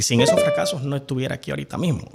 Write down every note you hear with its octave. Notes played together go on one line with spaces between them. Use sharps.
A#4
E5
D5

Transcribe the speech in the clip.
Sin esos fracasos no estuviera aquí ahorita mismo.